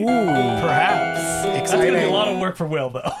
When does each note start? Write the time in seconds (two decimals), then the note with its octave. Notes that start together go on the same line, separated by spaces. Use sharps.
0.08 E3 F5
0.28 F#5
0.35 G3
0.49 G5
0.62 C4
0.68 F#5
0.89 E3 F5
1.16 E3
1.43 G3
1.70 B2
1.98 F#3
2.24 B3